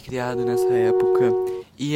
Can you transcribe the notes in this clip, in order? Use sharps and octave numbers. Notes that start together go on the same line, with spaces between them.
F#4 A#4